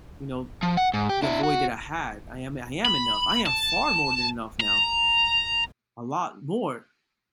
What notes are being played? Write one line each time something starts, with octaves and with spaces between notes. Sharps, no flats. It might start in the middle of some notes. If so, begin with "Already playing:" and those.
F3
F#5
G#2
G4
D4 E4
F#4
B5
A5
A#5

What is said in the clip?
you know the void that I had. I am I am enough. I am far more than enough now. A lot more.